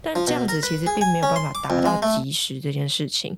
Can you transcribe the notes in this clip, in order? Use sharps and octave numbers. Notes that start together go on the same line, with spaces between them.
F3
B2
A#4
B4
G#4
G#5
C#4
C6
D6
F2
G#3
A3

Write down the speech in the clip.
但这样子其实并没有办法达到及时这件事情。